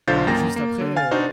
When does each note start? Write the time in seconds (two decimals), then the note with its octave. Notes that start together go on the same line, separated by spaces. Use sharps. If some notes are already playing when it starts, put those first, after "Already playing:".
0.08 B1 D3 F4 C5 G6 A6
0.27 F#2 A#3 G5 A#6
0.56 A#3
0.81 D3
0.96 F5 G#5 F6 A6
1.11 D4 D#4 F#4 C5